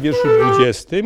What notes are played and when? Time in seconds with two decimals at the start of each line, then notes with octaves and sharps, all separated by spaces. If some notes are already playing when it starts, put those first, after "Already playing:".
0.12 B4
0.25 A4
0.38 G4